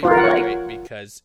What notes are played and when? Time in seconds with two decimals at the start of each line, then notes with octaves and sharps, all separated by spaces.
0.05 F4
0.11 A#4
0.17 F#5
0.23 C#5